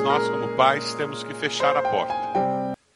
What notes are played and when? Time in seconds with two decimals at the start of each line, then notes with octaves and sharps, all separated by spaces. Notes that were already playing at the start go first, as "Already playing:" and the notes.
Already playing: A#2 G#3 C#4 G#4
0.10 A#4
1.60 C5
1.85 G5
2.10 G#5
2.35 C3 G3 C4 G5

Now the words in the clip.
nós, como pais, temos que fechar a porta